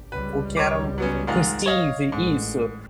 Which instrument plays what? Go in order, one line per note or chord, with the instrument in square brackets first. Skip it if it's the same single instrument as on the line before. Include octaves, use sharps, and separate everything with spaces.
[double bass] C#2 G3 [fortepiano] B4
[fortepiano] C#5 D6
F#3 B3 C#4
G#2 D#3 F4
C#5 D#5 F5
[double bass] A1 [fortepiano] G#2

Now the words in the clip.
O que era. com Steve, isso.